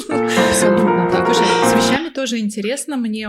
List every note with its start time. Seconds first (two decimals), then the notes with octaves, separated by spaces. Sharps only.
0.11 A#2 A4
0.37 C2 C5
0.61 F3 C5
0.87 F3 A#4
1.12 F3 F#4
1.25 A#4
1.37 F3 A#4
1.49 A#4
1.62 A#2 C4